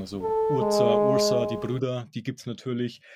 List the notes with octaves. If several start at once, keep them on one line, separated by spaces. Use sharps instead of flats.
A4
G#3